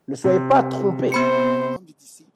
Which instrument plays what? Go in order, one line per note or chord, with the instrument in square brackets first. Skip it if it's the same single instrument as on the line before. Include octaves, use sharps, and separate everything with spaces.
[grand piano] C3
[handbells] B3 B5 C#7 [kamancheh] C5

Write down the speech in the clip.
Ne soyez pas trompés. Don't be deceived.